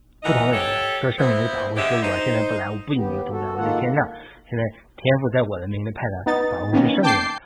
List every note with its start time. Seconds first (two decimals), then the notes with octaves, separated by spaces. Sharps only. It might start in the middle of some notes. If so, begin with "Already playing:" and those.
0.23 D2 E3 D#4 A#4 D#5 F#5
0.53 G4 A4 C#5
1.18 A#2 B3 C4 E4 C5
1.76 D3 G#3 B3 G4 C#5 E5
2.02 D#4 C5
2.96 D#2 B3 G4
3.30 F#4 A4
3.57 G#2 D#3 A#3 F4 A4 F#5
6.26 B3 D#4 A6
6.73 D#3 A#3 B3 C#4
7.03 G5 A5 D6 G6 C7